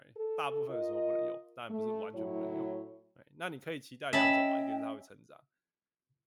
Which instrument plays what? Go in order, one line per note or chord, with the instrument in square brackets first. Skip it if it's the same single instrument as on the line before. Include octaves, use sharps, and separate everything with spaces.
[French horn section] A4
F4 A#4 D#5
A3
A2 F#3 E4 C#5
[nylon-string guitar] C#4 [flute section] D#5 G5 [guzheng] E5 A5 B5